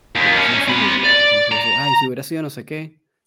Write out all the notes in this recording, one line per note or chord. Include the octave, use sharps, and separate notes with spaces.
D#2
C#4 D#4
C4 B5
D5
A#5